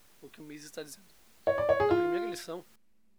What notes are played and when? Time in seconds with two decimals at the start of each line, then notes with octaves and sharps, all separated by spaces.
1.47 C#5
1.58 D5
1.69 C#5
1.80 G#4
1.91 F4